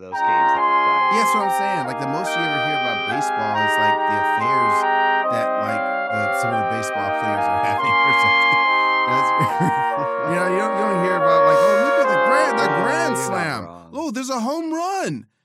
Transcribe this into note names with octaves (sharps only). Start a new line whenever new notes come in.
G#3 C#4 F4 G5 A#5
G#5 C6
C4 G4
G5 A#5
A#3 D#4 G4 F5 G#5
D#5 G5
G#3 C4 G4
F5 G#5
G#3 D#4 G4 G5 A#5
G5 A#5
G#3 C4 G4 G#5 C6
G5 A#5
G3 C4 D#4 C5 D#5
C#5 F5
C4 G4 C#5 F5
D#5 G5
A#3 D#4 G4
F5 G#5
A#3 C#4 F4 G#5 C6
C4 D#4 G4
G#5 C6
A#3 F4 G5 A#5
A#4 C#5
G3 C4 D#4 G4
A#3 F4 A#4 C#5
G3 C#4 F4 G#4 C5
G4 A#4
C4 G4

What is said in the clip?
those games that requires. yeah, that's it. what I'm saying. Like the most you ever hear about baseball is like the affairs that like the some of the baseball players are having or something. That's you know you don't you don't hear about like oh look at the grand the Oh, grand slam oh there's a home run